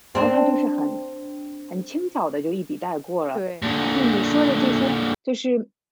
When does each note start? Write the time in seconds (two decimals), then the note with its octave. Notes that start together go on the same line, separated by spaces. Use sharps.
0.15 C4 D4
3.62 A#2 D3